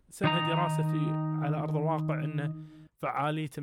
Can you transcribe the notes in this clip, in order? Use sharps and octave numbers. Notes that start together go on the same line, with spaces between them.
D#3 D#4 A#5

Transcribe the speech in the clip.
سمها دراسة في على أرض الواقع إنه فعاليته